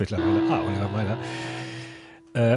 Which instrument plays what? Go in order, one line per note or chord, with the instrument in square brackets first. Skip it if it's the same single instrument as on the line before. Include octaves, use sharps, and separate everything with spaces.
[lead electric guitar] B1 [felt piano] E4